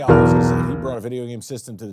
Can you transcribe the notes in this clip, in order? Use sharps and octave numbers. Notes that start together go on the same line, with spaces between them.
B1 E2 A#4 F6